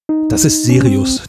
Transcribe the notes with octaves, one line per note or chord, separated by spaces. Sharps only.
D#4
C#4
C4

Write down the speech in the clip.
Das ist Sirius,